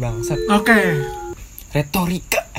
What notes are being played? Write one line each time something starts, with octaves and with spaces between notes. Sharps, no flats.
F4
A4
A#3
A4
F#4
G#5
F4